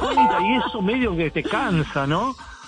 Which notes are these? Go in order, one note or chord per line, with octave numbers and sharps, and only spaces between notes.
B4 F#5 A5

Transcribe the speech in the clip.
y eso medio que te cansa, ¿no?